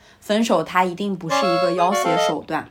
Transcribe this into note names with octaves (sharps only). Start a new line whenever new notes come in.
C#4 C#5 D5 C6
F5 E6
G#4 D#6
F#4 D5 F5 C#6
C4 A4 F5
D#5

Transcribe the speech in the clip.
分手它一定不是一个要挟手段。